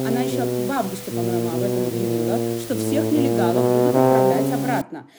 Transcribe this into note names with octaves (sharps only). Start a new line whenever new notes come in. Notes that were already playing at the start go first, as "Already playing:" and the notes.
Already playing: C3
B2
A#2
B2
A#2
A2
A#2
B2
C3
C#3